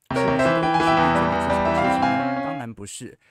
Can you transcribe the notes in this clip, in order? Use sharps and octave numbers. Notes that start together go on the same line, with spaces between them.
C3
A#4 C#5
C3
C5 E5
E3
E3 G5
G#5
E3
E5 G5
E2
G3
E2
G3
E3 E5
F5
C4
G5
C3 F5 G#5
C#4
C#4